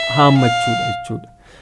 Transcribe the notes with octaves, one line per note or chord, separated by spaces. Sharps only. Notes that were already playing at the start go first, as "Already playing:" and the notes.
Already playing: E5
F5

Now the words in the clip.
haammachuudha jechuudha.